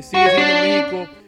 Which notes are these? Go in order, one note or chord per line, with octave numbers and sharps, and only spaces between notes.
F#4
C#5
D4